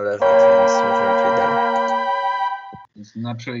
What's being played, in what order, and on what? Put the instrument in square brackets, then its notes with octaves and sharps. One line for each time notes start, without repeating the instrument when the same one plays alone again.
[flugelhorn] A#3 [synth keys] C#5 [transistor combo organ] G5 B5